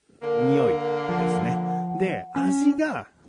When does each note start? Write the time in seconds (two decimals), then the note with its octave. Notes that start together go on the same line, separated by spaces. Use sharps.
0.22 D3 A#3 A#4
1.09 F3 F#5
2.36 C#4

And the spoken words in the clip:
匂いですね。で、味が、